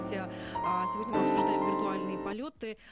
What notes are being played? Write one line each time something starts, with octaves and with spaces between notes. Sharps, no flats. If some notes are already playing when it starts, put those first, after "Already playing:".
Already playing: A2 F#3 C4 D#4 D6
A#5
C6
D3 G3 C4 D#4 A5
A#5
C6